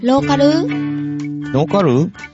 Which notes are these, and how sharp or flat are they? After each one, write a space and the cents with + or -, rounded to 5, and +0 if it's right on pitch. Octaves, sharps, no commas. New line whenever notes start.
D3 -10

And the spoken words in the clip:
ローカル？ノーカル？